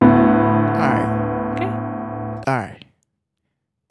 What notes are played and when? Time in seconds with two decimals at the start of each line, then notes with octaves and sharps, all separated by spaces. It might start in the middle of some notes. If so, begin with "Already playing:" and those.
0.01 D2 A2 B3